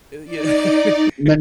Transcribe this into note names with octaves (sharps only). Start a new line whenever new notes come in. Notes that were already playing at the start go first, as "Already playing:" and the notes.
D#4 D5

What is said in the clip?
Yeah. And then